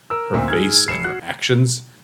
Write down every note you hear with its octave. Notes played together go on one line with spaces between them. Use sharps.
A#4 E6
F#1 D2 A#2 C4
G#2 G#4 F6 G#6
F1 C7 C#7 E7
F#4 F#6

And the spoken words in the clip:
her face and her actions